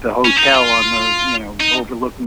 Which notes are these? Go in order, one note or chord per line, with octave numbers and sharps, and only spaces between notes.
C#4
D#4
F4
D#4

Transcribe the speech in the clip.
the hotel on the you know overlooking